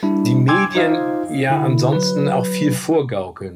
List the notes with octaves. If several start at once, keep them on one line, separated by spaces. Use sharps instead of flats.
G3 D4 E4
G5 G#5 C6 D6 E6 G#6
D#4 F4 C5 D#5 F5
D3 E4
F#3 B4